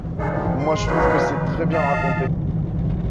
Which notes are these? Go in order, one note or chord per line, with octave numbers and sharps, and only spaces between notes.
G#3 A#3 D4 D#4 G#4 A4
A2 D#3 F3
G#3 C6
E3 F#3 A#3 C#4 D#4 B4
F2
D#5 F5 A5